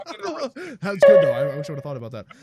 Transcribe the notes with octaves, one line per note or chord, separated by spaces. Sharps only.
C#5